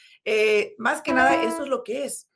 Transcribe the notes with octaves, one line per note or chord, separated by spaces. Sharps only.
E4
F5
E4